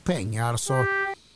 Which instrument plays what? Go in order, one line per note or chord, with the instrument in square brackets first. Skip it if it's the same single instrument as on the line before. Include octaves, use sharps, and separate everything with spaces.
[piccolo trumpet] G4